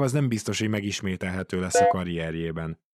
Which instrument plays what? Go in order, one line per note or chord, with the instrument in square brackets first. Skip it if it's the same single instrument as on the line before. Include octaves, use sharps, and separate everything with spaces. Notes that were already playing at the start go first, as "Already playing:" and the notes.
[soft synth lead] B4 [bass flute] F5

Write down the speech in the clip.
az nem biztos, hogy megismételhető lesz a karrierjében.